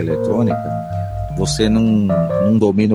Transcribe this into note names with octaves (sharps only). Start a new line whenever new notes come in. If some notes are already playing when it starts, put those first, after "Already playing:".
Already playing: A2
A#3 A#4 C5
A2 A4 B4
A3 D#5 F5
E3
G2
A1
D3
A1
F#3
F#3
E3 D5 E5
G#2 C5 D5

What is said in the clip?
eletrônica. Você não, não domina